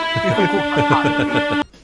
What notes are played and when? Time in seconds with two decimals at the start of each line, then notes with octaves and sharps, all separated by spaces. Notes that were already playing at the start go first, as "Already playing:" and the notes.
Already playing: E4
0.33 D4
1.28 D4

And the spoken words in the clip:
酷酷卡卡的，